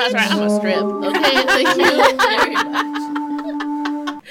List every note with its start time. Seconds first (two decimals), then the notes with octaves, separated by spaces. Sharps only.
0.08 G#3
0.20 G3
0.30 G#3
0.61 G#3
0.73 G4
0.84 G4
0.92 C4
0.96 D4
1.31 C4
2.37 D4
3.43 D4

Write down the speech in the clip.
that's right. I'm a strip. Okay, thank you very much.